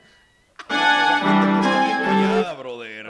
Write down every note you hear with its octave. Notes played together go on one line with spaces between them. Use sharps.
D4 F#5 G#5
E3 G3 D4
C4 D5 G#5
G3 A4